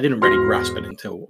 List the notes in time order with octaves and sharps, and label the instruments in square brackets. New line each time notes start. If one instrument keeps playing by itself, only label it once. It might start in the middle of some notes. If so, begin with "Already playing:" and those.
[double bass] E2 G#2 [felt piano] F#4 [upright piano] C6 F6 A#6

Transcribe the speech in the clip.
didn't really grasp it until